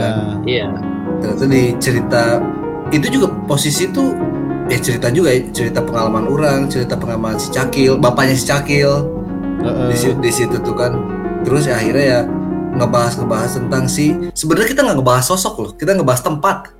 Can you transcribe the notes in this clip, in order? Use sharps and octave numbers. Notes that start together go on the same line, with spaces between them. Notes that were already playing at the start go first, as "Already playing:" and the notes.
F2 D#3 F#3
G#2 F#3 C#4
C#4
D#2 D#3 F#3 B3
A#3
C#2 C#3 F3 B3
C#4
C#2 B2 F#3 D#4
D#4
F4
F#2 D#3 F#3 G#4
A#4
G#4
C#2 C#3 F#3 F#4
G#4
G#2 F#3
F#2 D#3 F#3 F#4
F4
C#2 C#3 F3 D#4
C#4
F4
D#2 D#3 F#3 F#4
G#2 F3
F#2 D#3 F#3 A#4
A#4
G#2 F#3 G#4
A#4
G#2 D#3 F#3
D#2 D#3 F#3
F#2 C#3 F#3 G#4
B3
A#3
G#2 D#3 F#3
F#2 F3
F2 D#3 F#3 B3
B3
G#2 F#3
C#4
C#4
D#2 D#3 F#3 F4
F#4
C#2 C#3 F3 A#4
G#4
G#4
F#2 F3 F#4
G#4
A#4
G#2 F#3 G#4
F#4
F4
G#2 F3
F#4
F4
F#2 C#3 F3 D#4
C#4
C#4
F#2 D#3 F#3 D#4
F4
C#2 C#3 F#3 F#4
C#2 B2 F#3 G#4
F#4
F#2 D#3 F#3
F3 F4